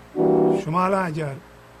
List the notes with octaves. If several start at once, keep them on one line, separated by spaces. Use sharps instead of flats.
E3 G3 A#3 D4 F#4